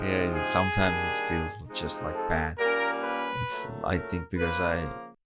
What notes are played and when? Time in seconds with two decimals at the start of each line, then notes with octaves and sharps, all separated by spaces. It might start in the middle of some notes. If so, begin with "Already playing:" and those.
Already playing: C3 F3 G#3 C4 D#4
0.34 G#4
0.78 D#3 G3 A#3 D4
1.68 C3 F3 G#3 C4 D#4
2.13 A4
2.57 A#2 G3 A#3 C#4 A#4
3.03 B4
3.47 A#2 F#3 A3
3.92 A#4
4.38 C#3 F3 A#3 B4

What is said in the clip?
yeah. Sometimes it feels just like bad. It's I think because I